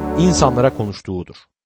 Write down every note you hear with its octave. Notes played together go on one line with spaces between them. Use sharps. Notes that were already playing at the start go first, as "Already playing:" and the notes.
Already playing: D2 D3 F#3